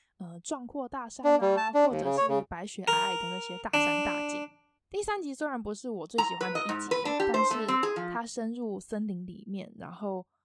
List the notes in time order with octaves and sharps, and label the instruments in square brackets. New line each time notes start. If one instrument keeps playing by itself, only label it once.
[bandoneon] D4
G3
A5
D4
D#2
C#3
C#5
C#3
[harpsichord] A#4
D4
[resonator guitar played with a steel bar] A#5
B4
D#5
G#2
B4
D4
G4
C5
A3
C4
G#4
F3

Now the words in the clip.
呃壮阔大山啊，或者是白雪皑皑的那些大山大景。第三集虽然不是我最喜欢的一集，但是它深入森林里面，然后